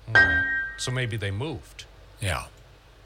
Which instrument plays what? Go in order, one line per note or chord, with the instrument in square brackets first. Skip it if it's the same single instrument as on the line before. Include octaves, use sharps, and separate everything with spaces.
[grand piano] G6 A#6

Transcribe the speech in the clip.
All right. So maybe they moved. Yeah.